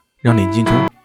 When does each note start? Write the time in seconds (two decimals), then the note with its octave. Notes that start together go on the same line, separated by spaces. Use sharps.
0.28 E4
0.66 A2 F#3 E4